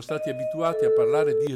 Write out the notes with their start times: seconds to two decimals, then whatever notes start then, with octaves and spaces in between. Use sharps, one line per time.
0.09 D#5
0.71 A4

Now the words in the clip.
stati abituati a parlare di